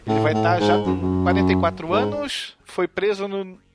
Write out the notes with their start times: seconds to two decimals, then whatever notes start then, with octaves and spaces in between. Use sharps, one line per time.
0.08 A2
0.34 A2
0.60 G#2
0.86 F#2
1.01 F#2
1.90 G#2